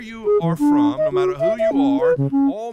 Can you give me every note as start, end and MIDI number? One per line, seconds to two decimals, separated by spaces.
0.25 0.38 68
0.42 0.53 52
0.59 0.88 62
0.98 1.07 75
1.12 1.30 66
1.40 1.53 76
1.59 1.70 76
1.73 1.97 61
2.00 2.13 71
2.18 2.27 49
2.31 2.48 61